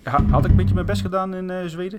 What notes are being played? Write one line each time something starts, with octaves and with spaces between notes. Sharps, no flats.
G#2
C#3
B2
G2